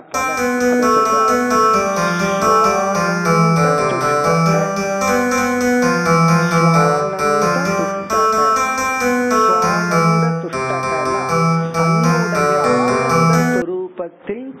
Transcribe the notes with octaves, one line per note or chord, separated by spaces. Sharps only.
C4
B3
B3
A3
A3
B3
A3
G3
F3
G3
A3
G3
F3
E3
D3
C3
D3
E3
G3
G3
C4
B3
C4
B3
B3
F3
E3
F3
E3
D3
D3
F3
G3
A3
A3
C4
C4
B3
A3
F3
E3
C3
C3
C3
E3
E3
F3
D3
B2
C3
E3
B3